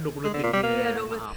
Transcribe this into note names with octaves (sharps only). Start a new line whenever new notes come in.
G#3
D3
A#2
G3
A#3